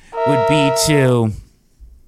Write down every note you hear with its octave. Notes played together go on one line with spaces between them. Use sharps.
A#4 E5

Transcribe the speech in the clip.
would be to